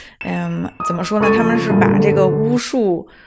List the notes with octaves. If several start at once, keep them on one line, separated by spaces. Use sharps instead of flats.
E7
D#6
C#2 A4 C#6 A6 D#7
F3
D2 G2 A#2 G#3
D3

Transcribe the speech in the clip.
嗯，怎么说呢？他们是把这个巫术，